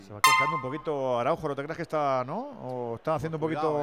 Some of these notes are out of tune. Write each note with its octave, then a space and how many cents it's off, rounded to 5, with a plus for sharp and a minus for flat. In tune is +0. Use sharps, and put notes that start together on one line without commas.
A5 +45 C6 +0 D#6 +0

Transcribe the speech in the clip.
Se va cojeando un poquito Araujo, ¿no te crees que está, no? ¿O está haciendo un poquito...?